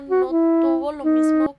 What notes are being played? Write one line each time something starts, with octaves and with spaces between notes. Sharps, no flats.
F#4
E4
D#4